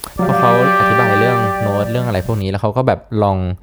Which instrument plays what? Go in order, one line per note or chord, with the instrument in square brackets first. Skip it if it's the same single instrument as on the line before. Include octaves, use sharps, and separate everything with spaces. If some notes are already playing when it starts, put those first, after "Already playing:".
[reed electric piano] F#3 F5 [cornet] G4 [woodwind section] D5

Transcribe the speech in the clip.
พอเขาอธิบายเรื่องโน้ตเรื่องอะไรพวกนี้แล้วเขาก็แบบลอง